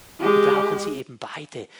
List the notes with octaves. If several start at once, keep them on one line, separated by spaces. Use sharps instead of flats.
G#3 G4